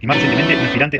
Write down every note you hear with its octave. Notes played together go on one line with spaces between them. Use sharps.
E3 F#3 A3 B3 C#4 D#4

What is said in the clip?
y más recientemente un aspirante